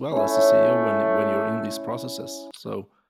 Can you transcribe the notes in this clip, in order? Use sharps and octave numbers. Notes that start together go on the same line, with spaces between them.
A3 C#4 E4